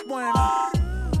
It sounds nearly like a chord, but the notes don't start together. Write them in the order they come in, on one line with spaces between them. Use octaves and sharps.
C6 A#5 E6 G5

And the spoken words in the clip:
buena